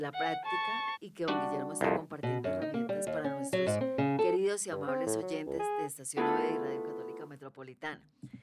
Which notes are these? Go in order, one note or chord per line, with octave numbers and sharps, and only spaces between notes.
F#5
A5 C#6
G3 D4 F#4
C2 F2
B2
F#2
D#4
A#3
G3
D#2
C#4
F#3
G#2
C4
C#3
A4
G2
C4
A2
F#3
C#2
G#4
A3 B3 E4 F4 G#4 A4